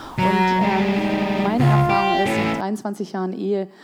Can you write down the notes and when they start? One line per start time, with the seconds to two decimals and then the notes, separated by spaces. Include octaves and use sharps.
0.18 F#3 A#5
0.61 G3 G#3
0.97 D#4
1.60 C#2 F4
1.89 G4
2.26 A3 C#4 E4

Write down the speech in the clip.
Und ähm, meine Erfahrung ist, nach 23 Jahren Ehe,